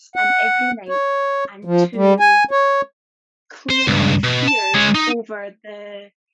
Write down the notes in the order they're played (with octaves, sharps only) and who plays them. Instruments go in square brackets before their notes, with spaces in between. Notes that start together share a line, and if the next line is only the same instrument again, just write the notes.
[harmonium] F#5
C#5
F3
G3
G#5
C#5
[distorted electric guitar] C5
C#2 G2
B2
A5
G#3 C#5
D#4